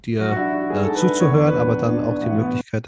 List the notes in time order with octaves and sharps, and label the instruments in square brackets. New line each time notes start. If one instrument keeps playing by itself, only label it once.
[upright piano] F#3 [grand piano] F#4
[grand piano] F#4
[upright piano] D4 [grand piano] E4
[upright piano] D4 [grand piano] F#4
[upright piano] G#2 [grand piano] G#4
[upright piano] G#2 [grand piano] A4
[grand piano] B4
[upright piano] D4
[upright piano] E2 [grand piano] C#5
[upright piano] D4
[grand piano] B4
[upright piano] B2
B2
D4
D4
A1
B3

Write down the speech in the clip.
dir, äh, zuzuhören, aber dann auch die Möglichkeit,